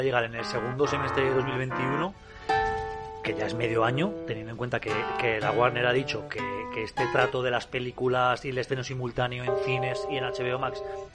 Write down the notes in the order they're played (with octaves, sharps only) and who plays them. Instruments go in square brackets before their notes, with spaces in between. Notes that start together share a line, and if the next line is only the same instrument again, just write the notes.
[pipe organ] G#3 G4 G#4
F2 A#2 C#4 A4 D#5 D#6
A#2 D4
F3 A#3 D#4 F4 B4 D5
[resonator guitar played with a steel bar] A4 G5
[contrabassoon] E3
[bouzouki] G3 A3 F#4 G4
D3 F#5 G5
B3
F4 F#4 B4 G#5
G#4 A#5
[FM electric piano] G4 G#4 D5 D#5 G5 C6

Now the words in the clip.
a llegar en el segundo semestre de 2021, que ya es medio año, teniendo en cuenta que, que la Warner ha dicho que, que este trato de las películas y el estreno simultáneo en cines y en HBO Max,